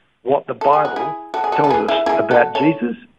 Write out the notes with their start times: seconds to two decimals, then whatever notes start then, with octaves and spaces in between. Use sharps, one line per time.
0.61 A4
0.73 G#4
0.85 F#4
0.96 E4 G#4
1.34 F#4 A4
1.44 G#4
1.52 F#4 A4
1.64 A4
1.70 G#4 B4
1.88 E4 G#4
2.06 E4 G#4
2.31 F#4 A4
2.55 A4 C#5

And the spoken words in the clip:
what the Bible tells us about Jesus,